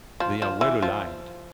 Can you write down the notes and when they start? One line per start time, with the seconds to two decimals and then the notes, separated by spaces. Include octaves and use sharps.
0.20 F3
0.42 F3
0.61 E3
0.82 F3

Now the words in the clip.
They are well aligned.